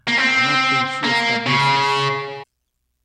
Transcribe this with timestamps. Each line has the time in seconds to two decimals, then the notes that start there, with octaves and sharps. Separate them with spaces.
0.07 A#3
0.17 C4
1.04 A#3
1.46 C#3